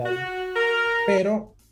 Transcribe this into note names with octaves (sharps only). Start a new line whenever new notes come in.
F#4
A#4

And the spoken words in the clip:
área pero